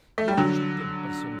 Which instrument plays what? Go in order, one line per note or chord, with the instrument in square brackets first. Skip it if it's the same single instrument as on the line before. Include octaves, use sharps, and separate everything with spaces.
[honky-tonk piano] A3
G3
D3 F#3